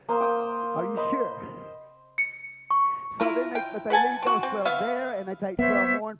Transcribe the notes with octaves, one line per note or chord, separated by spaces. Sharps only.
A#3 C5 D#6
G5 D#6
C5 D#5 B5
C#7
C#6
E4 F4 A#4
G5
B4 F#5 G#5 A5
C4 F#4
C4
B3 E5 F5
B3 C5 C#5 E5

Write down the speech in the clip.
Are you sure? So then they, but they leave those 12 there and they take 12 more and